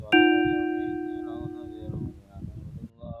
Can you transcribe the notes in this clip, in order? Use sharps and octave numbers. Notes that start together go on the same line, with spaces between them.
D#4 F4 F#5 G6 D7 F7